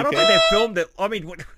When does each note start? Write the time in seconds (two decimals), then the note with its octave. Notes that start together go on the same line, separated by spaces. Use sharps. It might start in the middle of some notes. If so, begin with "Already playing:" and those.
0.15 E5